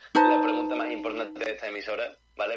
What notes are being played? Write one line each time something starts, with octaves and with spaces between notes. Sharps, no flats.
D#4 B4 C5 A5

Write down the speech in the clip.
la pregunta más importante de esta emisora, ¿vale?